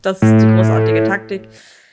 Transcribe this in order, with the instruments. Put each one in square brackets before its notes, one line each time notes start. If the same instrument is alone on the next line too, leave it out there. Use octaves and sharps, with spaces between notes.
[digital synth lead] A2